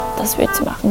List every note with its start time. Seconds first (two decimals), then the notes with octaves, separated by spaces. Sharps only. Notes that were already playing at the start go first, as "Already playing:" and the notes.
Already playing: A3 B3
0.47 G4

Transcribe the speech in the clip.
das wird sie machen.